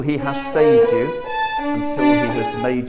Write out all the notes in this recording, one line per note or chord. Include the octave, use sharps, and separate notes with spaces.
C#4
A#3
B4
A5
D4
D4
G#4